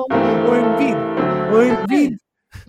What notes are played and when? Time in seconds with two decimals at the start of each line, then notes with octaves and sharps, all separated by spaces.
0.10 G2 E3 A3 C4 A#4
0.29 A4
0.46 A#4
0.64 A4
1.17 D2 D3 F#3 A3 C4
1.70 A4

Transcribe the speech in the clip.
ο Embiid. Ο Embiid.